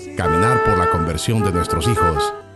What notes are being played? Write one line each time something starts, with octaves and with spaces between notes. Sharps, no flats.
A4
G#4
A4
A4
G#4
A4
G#4